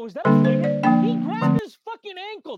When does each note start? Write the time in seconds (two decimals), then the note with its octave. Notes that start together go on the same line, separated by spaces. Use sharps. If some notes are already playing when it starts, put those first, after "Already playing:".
0.25 D3 G3 A#3 D4 A4
0.45 C5
0.64 D5
0.83 F3 A#3 D4 G5
1.41 D3 F3 A3 C4